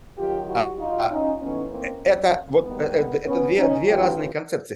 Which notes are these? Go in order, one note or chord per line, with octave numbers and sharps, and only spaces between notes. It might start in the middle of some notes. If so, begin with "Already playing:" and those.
F#2 D#3 F#3 F4 G4
E4 F#4
D#4 F4
C#4 D#4
A2 E3 A3 B3 C#4
A#3 C4
G#2 D#3 G3 A#3 B3
B3
B3 C#4
C#4 D#4
A2 E3 A3 F4 G4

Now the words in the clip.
А, а, это вот э, э, это две, две разные концепции.